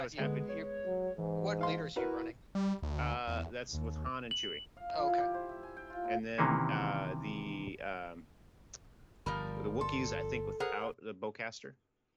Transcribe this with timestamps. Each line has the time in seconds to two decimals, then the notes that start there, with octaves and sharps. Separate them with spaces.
0.19 D3 G#3 B3
0.49 C#5
0.86 F#3
1.18 G#2 E3
1.61 F5 C6
1.96 E4 F#4 A#4 B4
2.55 G3
2.82 D2
3.28 E2
3.71 D#2
4.31 F#7
4.77 F5
4.94 F3
5.07 E4
5.20 G4
5.34 C5
5.49 E5
5.63 G#5
5.77 G5
5.90 F4
6.04 A#2
6.38 C3 D#3 E3 A#3 C#4
9.26 G1 F3 G3 A#4 B5
9.81 A4 C6
10.60 G#4 A#4 C5 F#5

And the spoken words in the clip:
I was You- happy. you're- what leaders are you running? Uh, that's with Han and Chewie. Oh, okay. and then uh, the um, the Wookiees, I think, without the bowcaster.